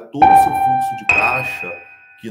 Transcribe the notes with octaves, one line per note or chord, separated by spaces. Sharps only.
G5
D#7